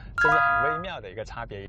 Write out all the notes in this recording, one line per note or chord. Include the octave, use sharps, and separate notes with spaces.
F5 B5 D#6 F6 G#6